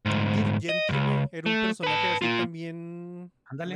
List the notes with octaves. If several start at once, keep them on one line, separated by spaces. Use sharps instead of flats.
D2 G#2
D#5
C#2 F#2
A3
B4 A5
A#3 F4